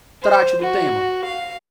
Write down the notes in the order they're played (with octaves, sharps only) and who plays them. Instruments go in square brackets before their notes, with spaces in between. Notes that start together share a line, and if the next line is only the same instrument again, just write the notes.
[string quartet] C5
F#4
F5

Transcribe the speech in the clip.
trate do tema?